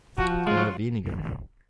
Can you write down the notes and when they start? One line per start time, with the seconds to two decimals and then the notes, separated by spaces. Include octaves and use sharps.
0.18 F3 F#4
0.46 G#3 F4
0.57 F#3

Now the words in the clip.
Äh, wenige.